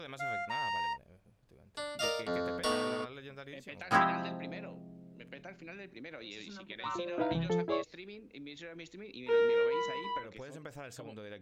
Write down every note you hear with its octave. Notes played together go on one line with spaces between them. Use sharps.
F5
A#5
D4
A#4 D5 D#5 F5
F2
A2 B3 D#4 C#6 D6
C3 F3 G#3 C4 E4 G4
A#5 C6 D6 E6
F4 C5
D#4 E4 B4 E5 F5 A#5
C2 E3
F3 A4
E4 G#4 C#5 D5 C#6
A#4
B5